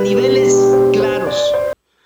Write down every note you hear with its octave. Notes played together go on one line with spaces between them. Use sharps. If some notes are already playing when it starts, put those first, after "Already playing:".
Already playing: B2 G#3 D4 G4 B4
B4
C5
C5
D5
C5